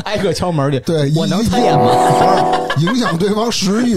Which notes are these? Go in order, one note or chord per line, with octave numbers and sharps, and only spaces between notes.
G2 E3 B3 F#4